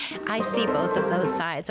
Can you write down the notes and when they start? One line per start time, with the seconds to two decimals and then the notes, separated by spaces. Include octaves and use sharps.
0.11 D#4 G4
0.39 G3 C5 D#5
0.54 A#4 D5
0.67 C4 D#4 A4 C5
0.82 A4
0.91 C5
0.96 G3 G4 A#4
1.25 C4 A4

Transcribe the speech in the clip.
I see both of those sides.